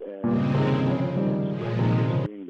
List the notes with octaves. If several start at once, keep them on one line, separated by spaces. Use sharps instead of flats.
G2 A#2 C#3 G#3 C4
C3 D#3
C#3 F3
D#3 G3
A#2 F3 G#3
C3 D#3
C#3 F3